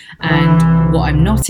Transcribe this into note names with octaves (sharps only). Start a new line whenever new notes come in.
C2 C3 E3